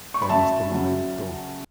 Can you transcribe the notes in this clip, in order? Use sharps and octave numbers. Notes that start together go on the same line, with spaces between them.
C#6
B5
F#2 E5 A5
C#3 F#3 C#4